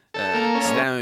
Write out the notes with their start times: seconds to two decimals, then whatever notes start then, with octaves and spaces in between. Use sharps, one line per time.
0.14 A4
0.34 A#3
0.55 C#4